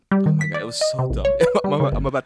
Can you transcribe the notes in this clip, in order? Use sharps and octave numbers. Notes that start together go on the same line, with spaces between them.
G3
D#3
B6
D5
D#5
C3
A#1
C#5
B4
G3
C#3
G1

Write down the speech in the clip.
oh my god, it was so dumb. I'm, about,